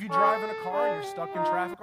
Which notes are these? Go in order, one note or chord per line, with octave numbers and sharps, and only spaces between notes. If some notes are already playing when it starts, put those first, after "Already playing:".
C#4 A4
D4 G#4
G4
D#4 F4